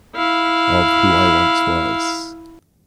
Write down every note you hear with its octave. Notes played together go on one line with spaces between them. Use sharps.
E4 F5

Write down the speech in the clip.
of who I once was.